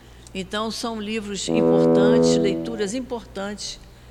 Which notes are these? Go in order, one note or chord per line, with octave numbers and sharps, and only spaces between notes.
E2